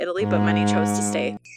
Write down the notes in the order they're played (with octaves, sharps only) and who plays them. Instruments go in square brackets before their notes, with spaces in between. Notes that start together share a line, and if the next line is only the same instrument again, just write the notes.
[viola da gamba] G#2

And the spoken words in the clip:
Italy, but many chose to stay.